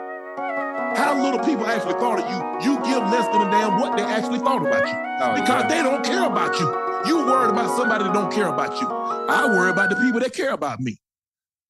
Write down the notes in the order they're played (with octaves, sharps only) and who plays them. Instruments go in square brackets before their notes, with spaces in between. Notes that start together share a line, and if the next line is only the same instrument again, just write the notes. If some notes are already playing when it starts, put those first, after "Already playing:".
Already playing: [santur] C#4 F#4 A#4 [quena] D#5
[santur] C#4 [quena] F#5
[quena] E5
[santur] C#4 [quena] D#5
[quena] E5
[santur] B3
A#3
F#3
[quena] F#5
[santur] A#3 [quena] G#5
[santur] G#3 [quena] E5
[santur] G#3 [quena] C#5
[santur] F#3 [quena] C#5
[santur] G#3 [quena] D#5
[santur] A#3 [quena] E5
[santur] B3 [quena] F#5
[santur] D#4 [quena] G#5
[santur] F#4
E4
[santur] B3 C#4 [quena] A#5
[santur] A#3
D#4
E4
E4
D#4
D#4
D#4
B3
B3
G#3
A#3
B3
C#4
[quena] B5
C#5
[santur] D#4 [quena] E5
[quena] F#5
[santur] B3
G#3
G#3
A#3
B3
C#4
[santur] B3 [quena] G#5
[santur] A#3 [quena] A#5
[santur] G#3
[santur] F#4 [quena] D#6
[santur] F#4 [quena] F#6
[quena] E6
D#6
[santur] F#4 [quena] E6
[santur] F#4
F#4
[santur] G#3 [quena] C#6
[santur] F#3 [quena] D#6
[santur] G#3
B3
[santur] C#4 [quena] B5
[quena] F#6
[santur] B3
[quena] E6
[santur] G#3 [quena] D#6
[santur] F#3 [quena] C#6
[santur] G#3 [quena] C#6
[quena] D#6
E6
D#6
[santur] A#3 [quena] C#6
[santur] G#3 [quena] E6
[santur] G#3 [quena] F#6
[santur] A#3
B3
B3